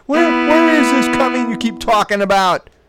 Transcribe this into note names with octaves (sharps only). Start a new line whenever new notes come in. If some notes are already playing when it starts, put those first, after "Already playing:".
B3 E4